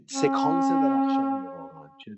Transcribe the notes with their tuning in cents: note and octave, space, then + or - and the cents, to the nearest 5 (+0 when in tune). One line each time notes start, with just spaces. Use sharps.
C#4 -35